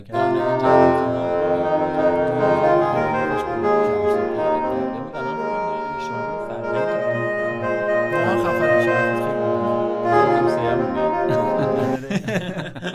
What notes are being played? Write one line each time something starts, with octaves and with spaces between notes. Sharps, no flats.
C3 F4
C3 D#4
F2 C4
F2
F2
D#3
F2 D#4
C4
F2
D#4
D#3
G#3 D#4
D#3 F4
G#4
D#2
A#4
D#2 C5
G#4
D#2
F4
G#3 G#4
D#2
G#4
D#3 F4
D#2 D#4
D#2 C4
D#2
D#2 A#4
G#3 A#4
D#2
D#2
G#3
A#2
G#3 A#4
C5
A#2 D#5
D#5
G#3 D#5
A#2
G#3 C5
A#2 D#5
A#2 C5
A#2
C5
A#2 D#5
A#2 C5
G#3
A#2
G#3
A#2
F4
D#2 G#4
F4
D#2
D#4
D#2 F4
C4
D#2
D#4
D#2 F4
D#4
G#3
C4
D#2 C4